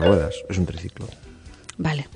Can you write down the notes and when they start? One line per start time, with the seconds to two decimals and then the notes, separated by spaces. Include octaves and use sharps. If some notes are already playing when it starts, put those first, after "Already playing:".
0.02 B4 C5 D5